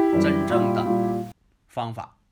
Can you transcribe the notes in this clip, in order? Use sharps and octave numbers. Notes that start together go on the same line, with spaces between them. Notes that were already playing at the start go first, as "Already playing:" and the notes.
Already playing: E4 G4
F#2 E3 G3
A#2 G3
A#2 G3